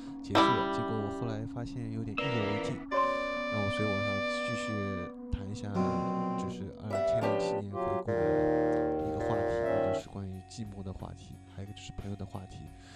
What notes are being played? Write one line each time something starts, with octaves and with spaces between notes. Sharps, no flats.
G3 E4 D5
E3 A#3 B3 E4 B4 D5 A#5 E6
F#4 C#5 D5 C6
A#1 B2 F#3 C4
G3 E5 F#5
F3 C#4 D4 G4 B4
F#3 F4 G4
D#2 A#2 D#3
A#2
D#3 C#4 E5